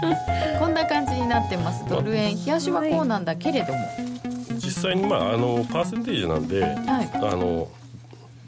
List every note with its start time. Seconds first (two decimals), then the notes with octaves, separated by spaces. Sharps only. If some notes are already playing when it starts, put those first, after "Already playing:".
Already playing: G#5
0.11 F#5
0.28 F2 F5
0.41 D#5
0.54 F#2 F5
0.67 D#5
0.81 F5
0.94 F#5
1.07 F#2 G#5
1.20 A#5
1.33 F#2 G#5
1.59 A#2
1.86 B2
1.99 C#3
2.12 D#3
2.26 F3
2.92 F3
3.45 F#5
3.58 F5
3.72 F5
3.98 B3
4.25 B3
4.50 A#3
4.63 F#3
4.77 F3
4.91 F3
5.03 C#4 G#5
5.20 B3
5.38 C#4
5.56 B3
5.69 A#3
5.82 F#3
5.96 A#3
6.09 C#4
6.36 B3
6.62 G#3 F#5
6.77 A#3
6.87 B3 G#5
7.14 C#4 F#5
7.41 B3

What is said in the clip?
こんな感じになってます。ドル円。冷やしはこうなんだけれども、実際にまああのパーセンテージなんで、はい、あの